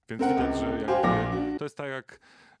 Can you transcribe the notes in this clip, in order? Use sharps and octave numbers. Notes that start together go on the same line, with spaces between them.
C4 A#4 F#5
C#2 C3
F#4 G4 C5 F5 G#5
A#1 A#2 F4 D6 A#6
D4 F#4